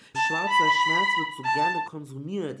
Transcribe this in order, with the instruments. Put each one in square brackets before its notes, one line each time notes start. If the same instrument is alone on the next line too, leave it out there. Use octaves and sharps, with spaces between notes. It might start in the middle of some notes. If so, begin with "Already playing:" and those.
[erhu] A5
B5
A5